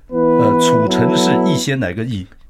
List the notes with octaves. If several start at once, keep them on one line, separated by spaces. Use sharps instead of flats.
E3 B3 E4 B4
F#3 B3 E4 A4